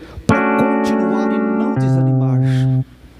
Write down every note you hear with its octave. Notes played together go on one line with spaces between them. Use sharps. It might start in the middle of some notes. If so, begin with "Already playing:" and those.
A3 C#4 D4 F#4
C3